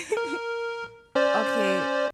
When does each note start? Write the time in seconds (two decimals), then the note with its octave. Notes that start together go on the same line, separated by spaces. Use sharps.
0.17 A#4
1.15 C#4 C5 D5